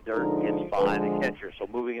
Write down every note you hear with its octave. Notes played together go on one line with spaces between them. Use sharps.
D3 F3 G#3 D#4 A#4
D3 F3 G#3 B4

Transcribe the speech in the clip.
dirt, gets by the catcher. So moving